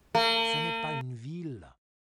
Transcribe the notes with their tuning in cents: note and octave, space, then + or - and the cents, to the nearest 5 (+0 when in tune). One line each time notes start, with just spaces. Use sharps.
A#3 -40